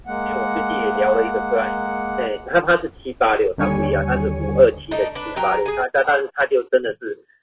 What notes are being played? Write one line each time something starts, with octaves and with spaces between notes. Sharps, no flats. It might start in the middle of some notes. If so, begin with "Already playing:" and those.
G#3 A#3 F#5
D#2 D3 G3 C#5 G#5 C#7
A3 D4 D#4
D4 B4
F#3 A#4 G5
G#4 G#5